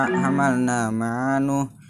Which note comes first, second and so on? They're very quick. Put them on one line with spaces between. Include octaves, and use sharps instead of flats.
A#3 F#4 F#3 B3